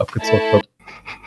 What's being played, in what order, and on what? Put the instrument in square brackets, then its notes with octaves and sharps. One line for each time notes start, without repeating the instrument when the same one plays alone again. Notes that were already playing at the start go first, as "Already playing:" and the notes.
[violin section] A3 E4 A4 A5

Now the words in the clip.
abgezockt hat.